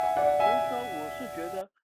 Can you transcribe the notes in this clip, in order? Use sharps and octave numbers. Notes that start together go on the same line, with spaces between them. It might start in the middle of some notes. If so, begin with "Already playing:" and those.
Already playing: E5 F#5 G#5
D5 F#5
E5 G#5